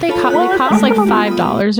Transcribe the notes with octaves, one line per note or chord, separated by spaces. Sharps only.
F4 A4 C#5 F5 A5 B5
F#6 B6
G#3 A3 D7
B3 F4 G4
B5 D#6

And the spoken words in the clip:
they cost? Well, they it's cost like five dollars